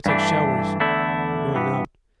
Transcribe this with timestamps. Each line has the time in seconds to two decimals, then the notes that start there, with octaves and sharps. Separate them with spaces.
0.06 G2 E3 A3 D4
0.80 E2 D3 A3 E4
1.55 G2 E3 B3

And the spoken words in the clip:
take showers. We're going out.